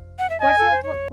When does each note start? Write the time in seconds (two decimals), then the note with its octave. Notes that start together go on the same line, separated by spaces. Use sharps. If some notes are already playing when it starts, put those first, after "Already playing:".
0.19 F#5
0.30 E5
0.40 D#5 G#5
0.58 A4
0.71 C5
0.83 C#5